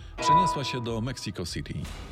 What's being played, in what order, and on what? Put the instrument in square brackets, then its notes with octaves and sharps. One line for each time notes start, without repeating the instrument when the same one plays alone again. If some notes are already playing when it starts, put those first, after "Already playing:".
[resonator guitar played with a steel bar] B2 A#3 E4 A#4 B4 D#5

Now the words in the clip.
przeniosła się do Mexico City.